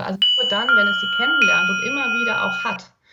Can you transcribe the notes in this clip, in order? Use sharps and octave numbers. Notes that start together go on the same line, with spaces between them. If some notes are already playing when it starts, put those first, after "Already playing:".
F#7
F6
D#7